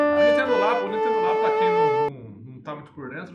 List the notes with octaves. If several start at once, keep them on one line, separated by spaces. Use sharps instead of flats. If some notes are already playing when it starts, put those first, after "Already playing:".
Already playing: D4
D5
B4
A4